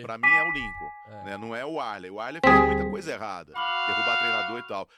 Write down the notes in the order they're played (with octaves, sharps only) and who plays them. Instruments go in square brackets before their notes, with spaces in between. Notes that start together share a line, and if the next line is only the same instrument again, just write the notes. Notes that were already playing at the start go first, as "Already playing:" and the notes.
[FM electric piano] G#5 [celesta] D6 B6 D#7
[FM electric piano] D2 G3 [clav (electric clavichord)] C4 G#4 [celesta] B6
[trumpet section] F#4 F5 [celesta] B5 D6 F#7